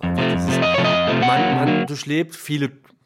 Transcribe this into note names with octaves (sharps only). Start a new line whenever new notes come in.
F2
C3 F3 A3
F2
C3 F3 A3
F2 D#5
C3 F3 A3 C#5
D#5
F2
C3 F3 A3
C3 F#5
F#3 A#3
C3
F#3 A#3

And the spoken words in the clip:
Einfach dieses, man, man durchlebt viele